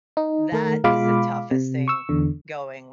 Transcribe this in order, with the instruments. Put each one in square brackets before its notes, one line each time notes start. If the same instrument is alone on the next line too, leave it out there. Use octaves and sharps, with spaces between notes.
[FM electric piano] D#4
D#3 A3 A#4
B2 G#3 F4 F5 B5 D6
C3
C#6 E6
E2 D3